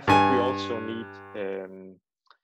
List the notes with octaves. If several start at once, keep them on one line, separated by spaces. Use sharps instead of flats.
G2 G#5